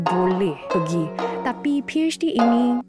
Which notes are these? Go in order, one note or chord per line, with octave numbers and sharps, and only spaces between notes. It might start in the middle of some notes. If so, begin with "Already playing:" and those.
F4 G#4 A#5
F#3
E4 C5
E4 F4 A#4
G#3 F4 F5